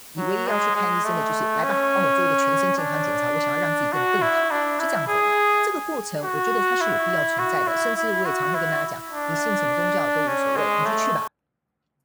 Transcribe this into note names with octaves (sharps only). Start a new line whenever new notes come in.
F#3
G#3
G#3
A3
C#4
D4
F#4
E4
D4
E4
G#4
F#4
E4
F#4
E4
E4
F#4
E4
D4
C#4
G#3
A3